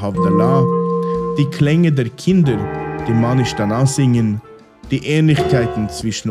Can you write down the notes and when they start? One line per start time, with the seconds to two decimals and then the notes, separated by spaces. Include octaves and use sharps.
0.15 F3 A#4 C6
2.44 D2 D#3 D#4 G4 G#5
5.37 D2 D#3 F#4 F5